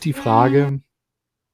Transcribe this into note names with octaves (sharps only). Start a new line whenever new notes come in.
C#4